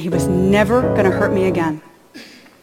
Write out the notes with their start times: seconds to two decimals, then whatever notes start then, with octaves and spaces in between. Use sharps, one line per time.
0.12 F#1 E2 C#3 G#4 B4
0.82 A1 A2 F#3 B4 D#5
1.16 A4 C#5
1.51 D#3 F#3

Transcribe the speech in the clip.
he was never going to hurt me again.